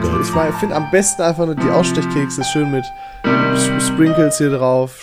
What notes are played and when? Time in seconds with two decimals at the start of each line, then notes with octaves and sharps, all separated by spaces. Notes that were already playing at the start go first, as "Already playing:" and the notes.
Already playing: A2 F3
0.13 D6
0.33 A#5
0.54 A5
0.75 G5
1.57 C3 F3
2.41 G5
3.24 C3 D#3 G3
4.06 D#5